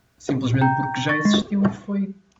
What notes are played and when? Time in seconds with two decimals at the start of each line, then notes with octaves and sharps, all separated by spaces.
0.61 G5 A#5 G6
1.09 C#6 A6 A#6
1.25 G#3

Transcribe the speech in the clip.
Simplesmente porque já existiu e foi.